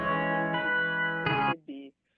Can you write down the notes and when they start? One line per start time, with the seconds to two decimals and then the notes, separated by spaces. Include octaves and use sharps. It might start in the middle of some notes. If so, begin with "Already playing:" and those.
Already playing: E3 G#3 C#4 C#5
0.54 B4
1.26 C#3 G#3 C#4 G#4